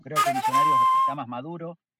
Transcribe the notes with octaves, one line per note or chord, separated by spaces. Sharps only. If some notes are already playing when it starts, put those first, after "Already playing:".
D#6
F5
G5
A5
C6